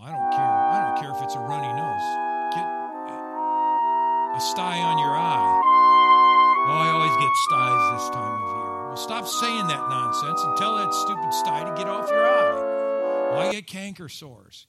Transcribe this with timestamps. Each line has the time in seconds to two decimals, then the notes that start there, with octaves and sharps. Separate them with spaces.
0.11 B3 D#4 F#4 G5
1.03 A#3 D4 G4 G5
1.49 G#5
1.95 B3 E4 G4
2.86 C4 D#4 F#4 A5
3.32 A#5
3.79 B3 E4 G4
4.25 A5
4.71 A#3 C#4 F#4 A#5
5.62 B3 D#4 F#4 C6
6.54 B3 E4 G4 C#6
7.46 B3 D4 F#4 D6
7.92 C#6
8.38 A#3 D4 F#4
9.30 B3 D#4 F#4 D#6
9.77 D6
10.22 G3 B3 D#4 G4 D#6
11.14 B3 E4 G4 A5
11.60 D#5
12.06 A3 C#4 F4 D5
12.52 C#5
12.98 G#3 B3 D4 F4